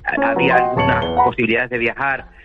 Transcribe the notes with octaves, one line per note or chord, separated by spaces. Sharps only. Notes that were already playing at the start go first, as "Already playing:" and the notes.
C#4
F3 B3 F#4 A#5
F#4 D#5 F#5 G5 C6
D1 C#5 A5 C#6 C#7 F#7
E2 G7
F#5 A#5 B5